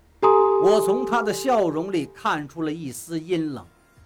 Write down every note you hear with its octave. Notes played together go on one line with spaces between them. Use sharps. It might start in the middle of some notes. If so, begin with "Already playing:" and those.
G4 A4 G#5 A#5 C6 D#6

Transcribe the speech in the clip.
我从他的笑容里看出了一丝阴冷。